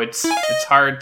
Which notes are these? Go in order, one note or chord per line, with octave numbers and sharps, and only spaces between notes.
E4
G#5
F5
D#5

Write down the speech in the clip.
it's it's hard